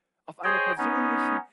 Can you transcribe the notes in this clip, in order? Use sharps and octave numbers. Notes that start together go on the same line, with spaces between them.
G#4 C5 C#5 D#5 G5
B3 C#4 D#4